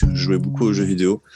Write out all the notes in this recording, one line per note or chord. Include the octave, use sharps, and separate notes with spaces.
C#3